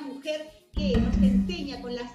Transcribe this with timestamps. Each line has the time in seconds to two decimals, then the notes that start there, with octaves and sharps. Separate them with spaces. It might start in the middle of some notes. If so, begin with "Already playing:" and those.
0.77 G3
0.94 A#3
1.13 G3